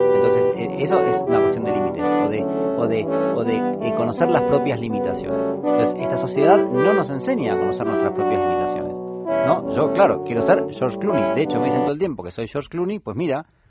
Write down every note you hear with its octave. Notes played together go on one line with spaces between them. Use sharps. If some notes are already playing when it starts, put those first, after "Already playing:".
Already playing: E2 B2 F#3 G4 B4
E2 C#3 F#3
F#4 A4
E2 B2 G3 E4 G4
D4 F#4
E2 D3 F#3 B3 D4
A3 C#4
G2 E3 G3
A3 C#4
G2 E3 G3 B3
A3
F#2 C#3 G3 B3
F#2 C#3 G3 B3
A3 C#4
B2 F#3 B3 D4
C#4 E4
A2 G3 E4 G4
G4 B4
B2 F#3
F#4 A4
G2 F#3 E4 G4
D4 F#4
B2 F#3
E2 B2 G3 C#4 E4
A3 C#4
F#2 D3 F#3
A3 C#4
A2 G3
C#4 E4
G2 D3 F#3 B3 D4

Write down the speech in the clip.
Entonces, eh, eso es una cuestión de límites o de, o de, o de eh, conocer las propias limitaciones. Entonces, esta sociedad no nos enseña a conocer nuestras propias limitaciones. No, yo, claro, quiero ser George Clooney. De hecho, me dicen todo el tiempo que soy George Clooney, pues mira,